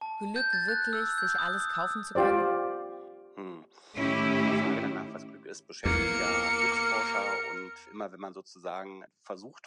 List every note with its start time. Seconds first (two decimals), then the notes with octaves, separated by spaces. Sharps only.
0.01 A5
0.36 G6
0.53 A6
0.68 F#6
0.93 E6
1.18 G6
1.38 D#6
1.60 D#6
1.75 E6
2.15 F4 G4 C5 D5
3.97 A2 D#3 C#4 E4 G4
5.85 E2 A#3 A#4 C#7